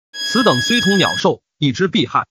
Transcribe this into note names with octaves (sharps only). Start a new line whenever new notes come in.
G#6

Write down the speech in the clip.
此等虽同鸟兽，亦之必害。